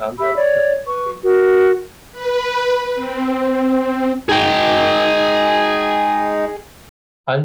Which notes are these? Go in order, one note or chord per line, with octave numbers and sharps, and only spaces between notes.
G4 E5 B5 E6
C#5 D5
B4 C#6
F#4 A#4
B4
C4
G#3 D#4 G#4 G5